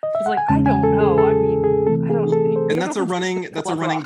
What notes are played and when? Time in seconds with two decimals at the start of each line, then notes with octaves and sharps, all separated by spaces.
0.03 D#5
0.15 E5
0.26 F#5
0.37 G#5
0.49 E2 C#3 G#3 C#4 A5
0.66 G#5
0.83 A4
1.01 G#4
1.18 A4
1.64 G#4
1.87 C3 E3 A3 C4 A4
2.10 G#4
2.32 A4
2.56 C5